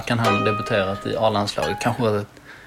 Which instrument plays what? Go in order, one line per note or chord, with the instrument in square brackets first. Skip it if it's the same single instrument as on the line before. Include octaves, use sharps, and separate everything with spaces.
[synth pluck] G4 B4 [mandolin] D#5
[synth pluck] G#5 F#6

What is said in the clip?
kan han ha debuterat i A-landslaget? Kanske